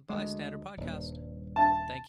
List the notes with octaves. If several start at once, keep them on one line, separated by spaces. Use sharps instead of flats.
D2 G#3
D#1 G2
A5